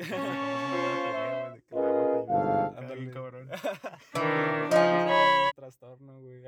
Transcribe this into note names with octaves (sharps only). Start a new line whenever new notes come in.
A#3 C#4 C#5 A5 C#6
F4 C5
E5
C#4 F4 G#4 A#4 B4 D#5
G1 G#2 A4 F5
D#3 E3 D4
F3 D#4 G#4
C#5 B5